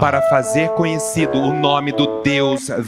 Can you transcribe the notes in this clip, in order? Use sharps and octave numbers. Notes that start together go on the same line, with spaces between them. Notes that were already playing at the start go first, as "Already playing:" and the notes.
E5
A3
C#2
F#4
A2
C#4